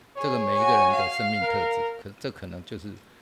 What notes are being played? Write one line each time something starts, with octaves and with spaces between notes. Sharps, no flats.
G#4 C#5
F#4 G#5
F5
A#4